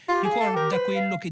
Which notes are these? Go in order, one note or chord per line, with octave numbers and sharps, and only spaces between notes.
F4 G4
G#4
F5
A4
G4
A#4
B4 C5
F5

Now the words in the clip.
ricorda quello che